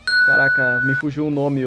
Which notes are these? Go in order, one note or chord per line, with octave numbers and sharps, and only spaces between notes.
F#6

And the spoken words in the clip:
Caraca, me fugiu o nome.